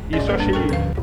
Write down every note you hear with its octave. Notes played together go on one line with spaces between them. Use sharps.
C#4 G#4 D5 D#5 C6
G3 A#3 A4 B4 C#5 F#5
D4
C#4 A4 A#4 G5 C#6
D3 F3 B4 F5